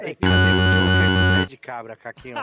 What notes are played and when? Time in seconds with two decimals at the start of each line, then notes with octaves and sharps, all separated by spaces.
0.23 F#2 F#6